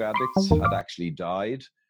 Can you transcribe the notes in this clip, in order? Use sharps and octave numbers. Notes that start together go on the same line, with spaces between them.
B5 C6 D6
G3
E2 G2 D#3 A#3
A1 F5 D6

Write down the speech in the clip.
addicts had actually died.